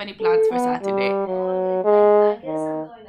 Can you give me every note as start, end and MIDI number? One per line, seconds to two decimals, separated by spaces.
0.20 0.50 69
0.51 0.73 59
0.82 1.23 55
1.26 1.82 54
1.84 2.29 56
2.45 2.81 51